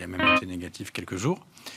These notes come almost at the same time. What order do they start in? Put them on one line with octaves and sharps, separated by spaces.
D#4 C4 D#5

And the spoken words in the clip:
a même été négatif quelques jours.